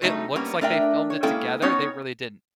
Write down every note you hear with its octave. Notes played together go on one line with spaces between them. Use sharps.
F#3 G3 A3 D#4
G3 A#3 B3 C#4
A3 D4 A#4 D5 E5 G5
C#5
G#3 A#3 C#4 E4 A4 G5
B3 C#4 D#4 C#5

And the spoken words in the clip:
it looks like they filmed it together, they really didn't.